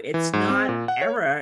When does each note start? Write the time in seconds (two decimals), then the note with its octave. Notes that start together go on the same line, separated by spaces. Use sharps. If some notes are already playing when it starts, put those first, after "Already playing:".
0.14 E3
0.33 G#2
0.50 C4
0.69 A#2
0.88 F#5
1.01 C#5